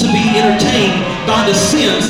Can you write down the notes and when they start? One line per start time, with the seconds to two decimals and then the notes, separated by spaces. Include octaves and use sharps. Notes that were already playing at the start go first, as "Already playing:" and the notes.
0.09 G#5
0.18 C#3
0.22 E3
0.27 F#5
0.47 F#2 D#5
0.58 D#5
0.65 C#5
0.75 C#3 E3
0.84 C#5
1.03 C#3 C5
1.31 F#3 A3 D#5
1.58 C#3 C#5
1.70 G#4
1.77 A4
1.86 F#3 A3